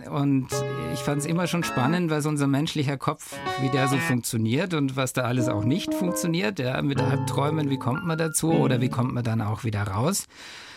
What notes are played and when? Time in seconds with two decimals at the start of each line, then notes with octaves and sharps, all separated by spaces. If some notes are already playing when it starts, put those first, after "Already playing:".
0.52 C3 G#4 D5 C#6
1.62 A2 C#3 A#5 E6 G#6
3.32 C#3
3.46 F#4
3.76 F#4
3.92 E3
5.39 D#4
5.88 D#4
6.08 C5
6.95 A2 C#3 C4 G#4 B4 A5
7.95 F6
8.50 D3 A3 C#4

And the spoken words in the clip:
Und ich fand es immer schon spannend, was unser menschlicher Kopf, wie der so funktioniert und was da alles auch nicht funktioniert. Ja, mit Albträumen, wie kommt man dazu oder wie kommt man dann auch wieder raus?